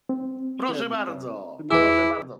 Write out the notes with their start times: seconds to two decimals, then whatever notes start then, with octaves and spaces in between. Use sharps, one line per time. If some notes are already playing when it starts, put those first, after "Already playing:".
0.09 C4
1.70 E2 E4 G#4 B4 D6 E6